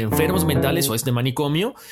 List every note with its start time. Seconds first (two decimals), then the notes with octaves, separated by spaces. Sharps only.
0.12 F2 D3
0.33 F2 D#3
0.55 C#3 E3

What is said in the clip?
enfermos mentales o este manicomio.